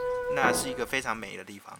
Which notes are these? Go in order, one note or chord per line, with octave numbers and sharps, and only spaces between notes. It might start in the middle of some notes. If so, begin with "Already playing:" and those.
Already playing: B4
A2 F3 G#3 B3 D#4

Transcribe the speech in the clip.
那是一个非常美的地方。